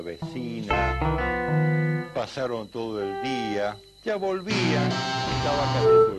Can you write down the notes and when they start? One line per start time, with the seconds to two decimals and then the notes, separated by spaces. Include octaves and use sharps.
0.22 E3
0.71 C2 F4 A4
1.02 D#3 E3
1.18 F3 B3
1.48 D#3
2.99 G4
4.51 B2 F#3
4.91 G4 E5
5.80 A4